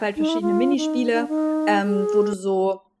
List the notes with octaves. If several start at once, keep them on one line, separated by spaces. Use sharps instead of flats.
D#4
E4
F4
D#4
D#4
D4
D#4
G#4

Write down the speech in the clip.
halt verschiedene Minispiele, ähm, wo du so